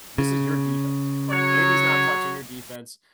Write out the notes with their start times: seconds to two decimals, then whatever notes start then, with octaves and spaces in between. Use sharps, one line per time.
0.18 C#3
1.30 F#3 C#5